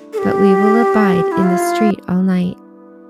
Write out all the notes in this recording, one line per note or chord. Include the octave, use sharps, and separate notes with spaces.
A4
G4
E4
F4